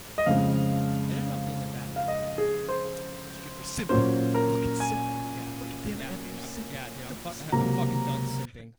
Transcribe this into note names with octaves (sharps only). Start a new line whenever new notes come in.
D#5
F2 C#3 G#3 C4 F5
F5
D#5
G#4
C5
A#2 F#3 A#3 C#4 C5
A#4
G#5
C#2 C3 F#3 A#3 A#5